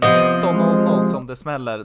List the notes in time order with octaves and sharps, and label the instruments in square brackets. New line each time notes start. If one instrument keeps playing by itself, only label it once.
[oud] C3 F3 B3 [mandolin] D#5
[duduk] G#3